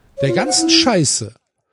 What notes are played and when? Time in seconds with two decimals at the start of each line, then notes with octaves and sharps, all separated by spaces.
0.17 C#5
0.27 F4
0.37 C5
0.47 F#5
0.57 E4